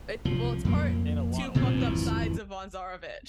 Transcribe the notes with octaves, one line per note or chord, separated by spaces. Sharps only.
C2 F3
F2 A#3
C2 A#2 C#3 C4
G#1 F2 E3